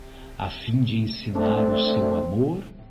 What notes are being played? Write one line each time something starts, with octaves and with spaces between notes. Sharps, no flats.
A3 C4 D4